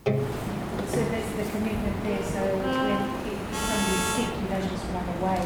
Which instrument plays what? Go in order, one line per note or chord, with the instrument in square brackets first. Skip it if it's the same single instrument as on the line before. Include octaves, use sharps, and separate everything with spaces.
[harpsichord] G#2 C3
D2
[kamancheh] A#4
C4
[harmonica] C#4 A4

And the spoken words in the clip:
so there's the commitment there. So when if somebody's sick, you don't just run away.